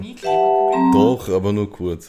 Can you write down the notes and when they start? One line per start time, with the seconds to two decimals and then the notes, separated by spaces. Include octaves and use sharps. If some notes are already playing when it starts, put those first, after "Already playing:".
0.23 G4 B4 E5 F#5 A5
0.73 F#3 C4 A#5